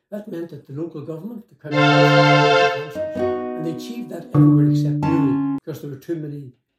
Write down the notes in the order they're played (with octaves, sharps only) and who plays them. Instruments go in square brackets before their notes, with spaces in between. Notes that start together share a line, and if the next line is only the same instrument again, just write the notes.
[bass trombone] D3 [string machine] A4 C5 F5
[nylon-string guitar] D#4
B3 D#4 F#4
[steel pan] D3
[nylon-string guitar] C#4 F4 A5